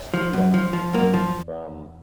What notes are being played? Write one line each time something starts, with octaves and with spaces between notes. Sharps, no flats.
F3
F#2
F3
F3
F#2 A#3
F3